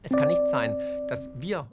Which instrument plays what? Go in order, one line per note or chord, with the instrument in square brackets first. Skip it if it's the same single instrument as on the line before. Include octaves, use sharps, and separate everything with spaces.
[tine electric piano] C4 D5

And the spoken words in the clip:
Es kann nicht sein, dass wir